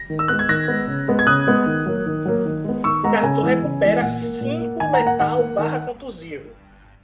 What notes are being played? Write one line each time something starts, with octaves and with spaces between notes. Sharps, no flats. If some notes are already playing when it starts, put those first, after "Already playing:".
Already playing: A#6
D#3
E6
G#3 B3 F#6
G#6
D#3 F#6 A#6
G#3 B3
C#3
G#3 B3
G#6
C#3 D#6 F#6
G#3 B3
D#3
F#3 A#3
D#3
F#3 A#3
D#3
G#3 B3
D#3 C#6 E6
G#3 B3 F#5 A#5
C#3 G#5
E3 G#3 B3
C#3
E3 G#3 B3
A#2 F#5
A#3
A#2
A#3
D#3 G#5
F#5 A#5
A#3
F#5
D#3 F#5
A#3
D#3